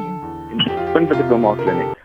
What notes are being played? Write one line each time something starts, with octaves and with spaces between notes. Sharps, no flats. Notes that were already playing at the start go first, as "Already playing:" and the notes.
Already playing: D3 A4
E2
F2 G4
F4
G4
C3 F4
D3 A#4
A4
G4